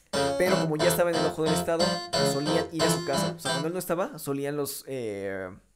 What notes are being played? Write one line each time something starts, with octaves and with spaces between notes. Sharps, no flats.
F2 C#3 F3 C#4
C2 C3 E3
F2 C3 E3
F2 C3 F3
F2 C3 F3
G2 F3 F4
C#2 C#3 E3 F4
F2 C3 F3
F2 C3 E3 F4
G2 E3
G4
E3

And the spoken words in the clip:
pero como ya estaba en el ojo del Estado, solían ir a su casa, o sea, cuando él no estaba, solían los, eh,